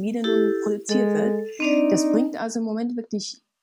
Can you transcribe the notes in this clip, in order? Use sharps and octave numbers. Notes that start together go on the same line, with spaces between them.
E4 G4 A4
G#3 A4
C4 D4 D#4 D5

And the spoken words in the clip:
wie der nun produziert wird. Das bringt also im Moment wirklich